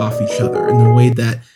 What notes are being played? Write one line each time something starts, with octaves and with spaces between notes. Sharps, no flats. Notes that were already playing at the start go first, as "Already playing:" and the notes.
Already playing: D#5
D5
B4
F#4
G#4
G#4
G#4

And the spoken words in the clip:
off each other and the way that